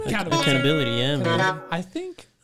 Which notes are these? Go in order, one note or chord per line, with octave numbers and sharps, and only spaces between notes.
E4
C#4
E3
F#3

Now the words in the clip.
Accountability, yeah, man. I think